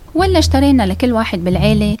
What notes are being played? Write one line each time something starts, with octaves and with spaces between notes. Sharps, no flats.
E2 E3
D2 D3
E3